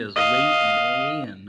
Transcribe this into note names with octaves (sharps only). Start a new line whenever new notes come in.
D#5 F5